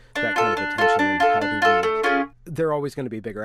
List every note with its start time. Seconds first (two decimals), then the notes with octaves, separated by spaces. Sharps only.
0.16 D4
0.36 F4 A4
0.57 D4
0.78 F4 A4
0.99 D4
1.20 F4 A4
1.41 D4
1.62 F4 A4
1.83 A3
2.03 C#4 F4 G#4